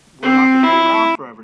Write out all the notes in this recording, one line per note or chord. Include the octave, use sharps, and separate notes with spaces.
C4
E4